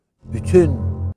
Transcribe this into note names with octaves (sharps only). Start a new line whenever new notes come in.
F1 F#2